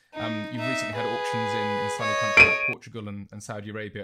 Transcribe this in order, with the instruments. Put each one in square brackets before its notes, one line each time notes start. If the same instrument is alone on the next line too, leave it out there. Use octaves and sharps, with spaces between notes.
[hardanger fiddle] D#4
D#4 E5
G#4 B4
C#5 D#5
[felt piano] D7 D#7